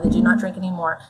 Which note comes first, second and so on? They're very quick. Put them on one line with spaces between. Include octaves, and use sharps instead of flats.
G#3 C4 A#3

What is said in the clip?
They do not drink anymore.